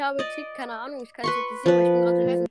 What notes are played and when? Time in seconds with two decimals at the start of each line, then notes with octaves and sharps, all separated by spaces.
0.19 D5 D#5
1.24 B4 C6 C#6
1.66 F3 B4